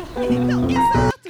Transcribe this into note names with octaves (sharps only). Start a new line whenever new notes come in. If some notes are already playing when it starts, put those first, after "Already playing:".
B3
B2
F2
A#5
B1